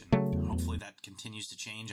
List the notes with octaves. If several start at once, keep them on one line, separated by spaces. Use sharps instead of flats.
C#3 F#3 A3
E2
E2